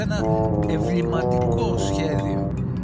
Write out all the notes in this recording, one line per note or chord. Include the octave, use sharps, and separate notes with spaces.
A2
G#2
A#2
B2
A#2
G2
G2